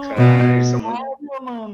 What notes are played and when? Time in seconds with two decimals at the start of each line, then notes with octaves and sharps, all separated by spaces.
0.17 B2